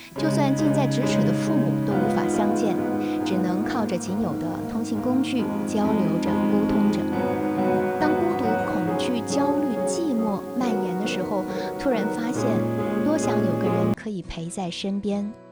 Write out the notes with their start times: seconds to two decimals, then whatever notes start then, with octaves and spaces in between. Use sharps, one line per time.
0.16 C#3 G#3 D#4
0.59 C#3 G#3 D#4
1.03 C#3 G#3 D#4
1.46 C#3 G#3 D#4
1.90 G#2 D#3 G#3 B3 F4
2.33 G#2 D#3 G#3 B3 F4
2.77 G#2 D#3 G#3 B3 F4
3.20 G#2 D#3 G#3 B3 F4
3.64 G#2 D#3 A#3
4.07 G#2 D#3 A#3
4.50 G#2 D#3 A#3
4.95 G#2 D#3 A#3
5.38 F2 D#3 G#3
5.81 F2 D#3 G#3
6.25 F2 D#3 G#3
6.69 F2 D#3 G#3
7.12 G#2 D#3 F#3 B3 F#4
7.55 G#2 D#3 F#3 B3 F#4
8.00 G#2 D#3 F#3 B3 F#4
8.43 G#2 D#3 F#3 B3 F#4
8.86 F#3 C#4 G#4
9.30 F#3 C#4 G#4
9.74 F#3 C#4 G#4
10.17 F#3 C#4 G#4
10.61 D#3 F#3 B3 F#4 A#4
11.04 D#3 F#3 B3 F#4 A#4
11.48 D#3 F#3 B3 F#4 A#4
11.91 D#3 F#3 B3 F#4 A#4
12.34 A#2 G#3 C#4 G#4
12.78 A#2 G#3 C#4 G#4
13.21 A#2 G#3 C#4 G#4
13.66 A#2 G#3 C#4 G#4